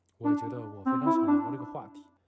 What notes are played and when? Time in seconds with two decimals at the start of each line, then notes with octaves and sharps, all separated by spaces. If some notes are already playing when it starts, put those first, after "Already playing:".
0.25 D4
0.86 C4
1.06 E4
1.27 D4